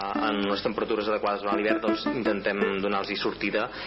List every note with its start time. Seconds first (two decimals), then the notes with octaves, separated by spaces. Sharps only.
0.15 D4
1.52 E4
1.70 E4
1.88 E4
2.06 D4
2.25 E4
2.61 A4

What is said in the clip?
en les temperatures adequades durant l'hivern doncs intentem donar-los sortida